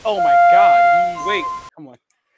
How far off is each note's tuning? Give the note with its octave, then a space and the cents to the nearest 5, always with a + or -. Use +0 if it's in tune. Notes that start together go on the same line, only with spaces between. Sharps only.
F5 -5
C6 -10